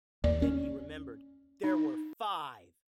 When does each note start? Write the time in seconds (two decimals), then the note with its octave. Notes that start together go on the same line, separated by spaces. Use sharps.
0.24 D#2 D5
0.42 C#4
1.64 D#4